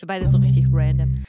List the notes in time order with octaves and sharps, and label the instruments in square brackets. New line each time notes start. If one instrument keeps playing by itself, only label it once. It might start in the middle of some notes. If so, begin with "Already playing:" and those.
[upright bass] C2